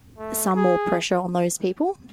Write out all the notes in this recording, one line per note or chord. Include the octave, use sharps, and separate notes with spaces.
A3
G#4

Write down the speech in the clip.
some more pressure on those people.